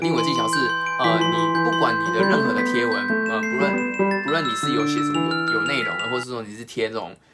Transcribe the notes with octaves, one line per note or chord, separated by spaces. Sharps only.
E3 D7
C6
C6
G6
C6
D7
E3 B6
F3
E3
F3 C6
E3
C6
E3 G6
C6
G6
F3 C6
G3 G6
A3
B3 G6
B3 B6
G6
G6
A3 G6
E7
C7
G3 E7
B3 E7
E7
G3
A6
E6
E6
D3 E6
D7
E6
E3 F7
F6
F6
F7
B6
F7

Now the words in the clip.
第五个技巧是，呃，你不管你的任何的贴文，呃，不论不论你是有写什么有有内容的，或是说你是贴这种